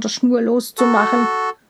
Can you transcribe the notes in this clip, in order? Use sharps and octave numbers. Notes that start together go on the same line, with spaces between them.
F#4 A4